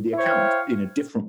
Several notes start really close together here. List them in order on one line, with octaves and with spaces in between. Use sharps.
E4 C#5 C5 G5 F5